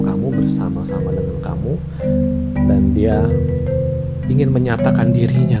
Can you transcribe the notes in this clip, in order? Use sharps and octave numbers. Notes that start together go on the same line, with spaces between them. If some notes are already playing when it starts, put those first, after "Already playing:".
Already playing: D3 G3 C4 D#4 A#4
D3 G3 C4 D#4
D2 C#3 E3 B4
A#4
B4
D2 C#3 E3
D#2 D3 G3 B3 C5
D#2 D3 G3 B3
F2 C3 D#3 A#4
B4
B4
F2 C3 D#3 C5
C3 E3 G3 B3
C3 E3 G3 B3 C#5
C3 E3 G#3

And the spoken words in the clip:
kamu bersama-sama dengan kamu dan dia ingin menyatakan dirinya